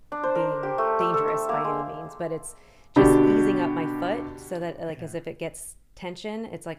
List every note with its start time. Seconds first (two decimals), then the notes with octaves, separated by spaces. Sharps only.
0.12 D4
0.23 C5
0.35 A#4
0.63 G4
0.78 A3
1.00 E5
1.14 A4
1.28 E5
1.49 A#3
1.64 G#3
2.96 B2 D3 D4 G4